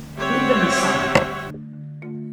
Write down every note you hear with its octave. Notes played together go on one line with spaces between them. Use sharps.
G3 C4 G4 C#5 E5 F#5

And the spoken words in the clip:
in the Messiah.